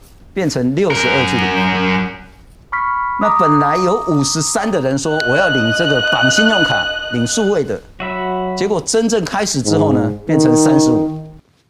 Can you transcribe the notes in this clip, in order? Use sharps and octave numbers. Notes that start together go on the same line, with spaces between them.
F#2 A#4
B5 C#6 F6 B6
A#5 D6 D#6
D#5 F#6
F#3 F#4 E5 B5
G#2
D#3